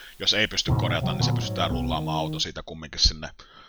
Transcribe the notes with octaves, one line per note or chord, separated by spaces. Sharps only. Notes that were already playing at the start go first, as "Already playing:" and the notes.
G#2 B2 D3
C3 F#3
A#2 D3 F#3 B3
G#2 F#3
C2 B3
D#3